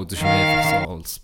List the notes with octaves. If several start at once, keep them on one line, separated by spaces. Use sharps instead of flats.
D#3 F5